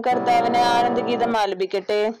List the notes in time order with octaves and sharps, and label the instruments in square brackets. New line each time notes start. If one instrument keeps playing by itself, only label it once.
[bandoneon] A2 C3 F#3 G3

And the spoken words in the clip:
കർത്താവിന് ആനന്ദഗീതം ആലപിക്കട്ടെ.